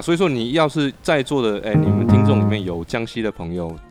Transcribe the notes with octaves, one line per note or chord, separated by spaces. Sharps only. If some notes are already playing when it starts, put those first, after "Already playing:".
D#3
G#2
A#2
G#2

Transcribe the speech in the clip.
所以说你要是在座的哎，你们听众里面有江西的朋友。